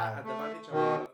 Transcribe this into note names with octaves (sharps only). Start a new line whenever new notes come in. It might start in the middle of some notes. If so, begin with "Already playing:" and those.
A3
B2 D#3